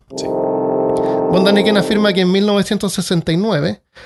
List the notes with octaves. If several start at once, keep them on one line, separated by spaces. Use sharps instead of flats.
C2 C3 D#3 F3 A4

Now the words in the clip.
Sí. Von Daniken afirma que en 1969